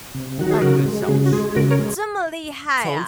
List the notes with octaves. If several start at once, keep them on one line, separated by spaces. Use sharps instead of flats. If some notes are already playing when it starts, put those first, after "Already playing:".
C3
D#3 F#3 F#4
G#4
C#3 F#4 A#4
G#3
F#4
C#3 G#4
F#4
G#3 G#4
C#3 F#4 A#4
A#4 C#5
G#3